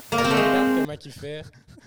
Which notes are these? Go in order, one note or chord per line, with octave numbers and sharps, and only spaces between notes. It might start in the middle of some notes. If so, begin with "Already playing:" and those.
A#3
A#4
C4
A3
G#3